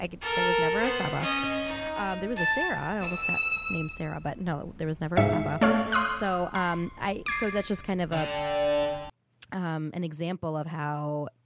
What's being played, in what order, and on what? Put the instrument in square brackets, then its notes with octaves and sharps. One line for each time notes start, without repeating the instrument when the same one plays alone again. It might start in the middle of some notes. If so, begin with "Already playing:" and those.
[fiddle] A4 A#4
B3 C5
C#4 D#5
D#4
A5
[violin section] E6
[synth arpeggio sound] G#2 E5 B6 C#7
A3 C#5 F5
C6 D#6 F6 F#6
C6
D6 G#6 C7
[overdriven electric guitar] D3 [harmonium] D4 D5 G5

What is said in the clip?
I could, there was never a Saba. Um, there was a Sarah. I almost got named Sarah, but no, there was never a Saba. So um, I so that's just kind of a um, an example of how